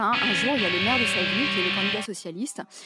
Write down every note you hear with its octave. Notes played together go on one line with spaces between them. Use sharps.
B3 C#4
G3 C#5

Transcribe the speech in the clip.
Hein. Un jour, il y a le maire de sa ville, qui est le candidat socialiste,